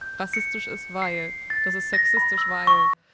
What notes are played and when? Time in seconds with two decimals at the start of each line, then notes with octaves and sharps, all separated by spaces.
0.01 G6
0.33 C#7
1.02 C7
1.50 A6
1.94 A#6
2.17 B5
2.38 E6
2.67 C#6